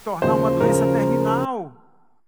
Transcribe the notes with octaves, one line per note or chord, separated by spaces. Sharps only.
D#2 C#3 F3 C5
C#3 F3 A#4